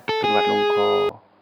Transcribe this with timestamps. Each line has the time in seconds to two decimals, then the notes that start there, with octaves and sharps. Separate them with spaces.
0.09 A4
0.24 G#4